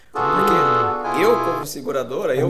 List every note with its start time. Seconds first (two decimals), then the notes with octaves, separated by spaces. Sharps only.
0.15 B3 D4 F4 F#4 G#4 A4
1.04 B2 E4 F4 G#4 G#5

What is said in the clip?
Sem porque eu, como seguradora, é eu.